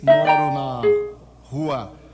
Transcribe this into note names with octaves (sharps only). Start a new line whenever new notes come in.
D#4 E5
D5 G5 A#5
G#4